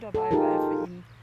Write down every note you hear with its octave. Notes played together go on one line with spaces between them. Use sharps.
A4
D#4 F4 G4 G#4 A#4